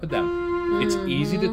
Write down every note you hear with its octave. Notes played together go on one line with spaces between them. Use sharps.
F4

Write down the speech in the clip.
with them. Mm-hmm. It's easy to mm-hmm.